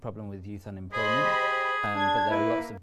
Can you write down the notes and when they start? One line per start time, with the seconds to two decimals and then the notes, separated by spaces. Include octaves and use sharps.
0.93 G#4 C5 D#5 B5
1.23 G4
1.95 D4 G#6
2.30 A#3 E4 B4